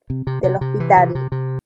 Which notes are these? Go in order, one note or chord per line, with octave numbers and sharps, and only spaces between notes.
C3
C3
C3
C3
E3
C3
C3
C3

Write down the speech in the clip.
del hospital